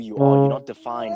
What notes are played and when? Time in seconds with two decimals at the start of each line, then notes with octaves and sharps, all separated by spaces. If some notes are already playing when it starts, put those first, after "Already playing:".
0.18 C#3